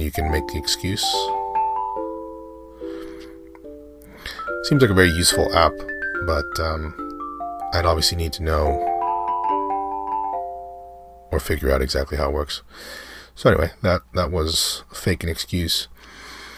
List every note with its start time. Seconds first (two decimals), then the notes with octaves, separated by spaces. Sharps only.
0.15 F5
0.22 G5
0.30 D4 F4 C5 A5
1.03 G5
1.13 G4 B4 D5 A5
1.28 A5
1.34 G5
1.55 A5
1.76 B5
1.96 E4 A4 C5
2.81 E4 G4 B4
3.64 D4 A4 D5
4.39 E6
4.47 F4 B4 D5 F6
4.76 F6
5.03 G6
5.31 D4 G4 D5 A6
5.89 A6
6.02 G6
6.14 F4 C5 F6
6.36 F6
6.52 E6
6.57 F6
6.98 D4 F4 A4 C5 E6
7.20 D6
7.40 F5
7.61 G5
7.81 F4 C5
8.65 F4 A4 C5 F5
8.82 F5
8.87 G5
9.01 B5
9.07 A5
9.28 B5
9.44 A5
9.49 D4 G4 D5 B5
9.70 G5
9.92 A5
10.07 B5
10.12 A5
10.24 G5
10.33 G4 C5 F5